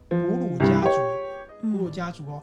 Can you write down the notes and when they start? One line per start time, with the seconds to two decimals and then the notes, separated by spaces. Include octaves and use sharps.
0.11 F3
0.60 C2 G2
0.82 G4 C#5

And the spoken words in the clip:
《古鲁家族》，古鲁家族哦。